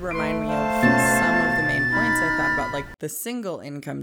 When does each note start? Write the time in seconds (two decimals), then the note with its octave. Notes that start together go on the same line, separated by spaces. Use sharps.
0.11 A3 B4 C6 D7
0.46 C5 F5 A5
0.83 B2 C#4 F4 A6
1.91 D#4 B5 F6